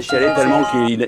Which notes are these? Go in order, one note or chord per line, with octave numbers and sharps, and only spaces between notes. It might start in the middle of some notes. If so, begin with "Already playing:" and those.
Already playing: F7
F5 F6
D#5
G#5
C#5
D#5 G#5
C6